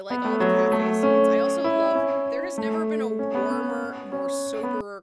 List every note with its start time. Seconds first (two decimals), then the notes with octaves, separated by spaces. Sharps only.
0.10 B3
0.25 A3
0.40 F#3
0.72 A3
1.03 C#4
1.64 E4
1.95 C#4
2.58 A3
3.19 C#4
3.35 B3
3.50 C#4
4.12 C#4
4.63 B3